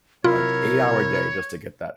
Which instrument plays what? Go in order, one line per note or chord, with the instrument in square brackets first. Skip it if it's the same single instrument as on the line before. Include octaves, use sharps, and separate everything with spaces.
[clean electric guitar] C3 F#3 E4 [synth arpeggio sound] F4 [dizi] A#4 [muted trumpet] C#5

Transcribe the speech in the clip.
an eight hour day just to get that